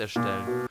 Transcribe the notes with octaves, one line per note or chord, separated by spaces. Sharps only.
A#2
B2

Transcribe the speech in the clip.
erstellen.